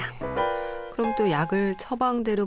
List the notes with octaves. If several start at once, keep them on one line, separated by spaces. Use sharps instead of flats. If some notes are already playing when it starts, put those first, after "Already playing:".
C2 B4
F4 A#4 B4 D5 G5 B5
C5 G#5